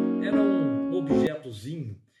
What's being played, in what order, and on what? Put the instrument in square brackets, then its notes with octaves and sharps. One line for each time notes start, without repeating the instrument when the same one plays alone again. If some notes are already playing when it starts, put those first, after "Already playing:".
Already playing: [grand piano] F#3 A#3 D#4 [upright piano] C#4
[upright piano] C#4
[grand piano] A3 C4 F#4